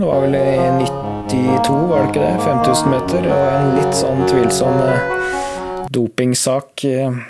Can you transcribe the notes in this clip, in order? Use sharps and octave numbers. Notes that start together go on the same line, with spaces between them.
F#2
F#2
F3
C#3
G#2
G#2
A#3
D#3
G#2
G#2
A#3
D#3
F#2
F#2
F#3
C#3
F#2
F#2
F#3
C#3
F#3
B4
F#4
C#4
F#3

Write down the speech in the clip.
Det var vel i 92, var det ikke det? 5000 meter, og en litt sånn tvilsom eh, dopingsak eh,